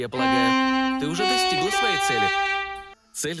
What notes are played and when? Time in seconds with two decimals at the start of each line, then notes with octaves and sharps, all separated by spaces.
0.15 C4
1.19 F#4
1.69 G4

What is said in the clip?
я полагаю. Ты уже достигла своей цели». Цель